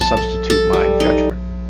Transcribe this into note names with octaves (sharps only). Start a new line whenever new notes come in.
A5
A4
A4
G3
D#4